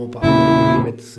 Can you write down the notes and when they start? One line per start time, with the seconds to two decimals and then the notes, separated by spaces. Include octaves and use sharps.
0.22 E2 A#2 C#3 E4